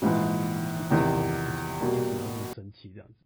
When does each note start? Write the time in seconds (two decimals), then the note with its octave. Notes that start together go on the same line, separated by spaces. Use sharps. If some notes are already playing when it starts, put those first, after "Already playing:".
0.02 A#1 G#2 E3
0.91 E2 C3 D#3
1.80 B2 G3 A#3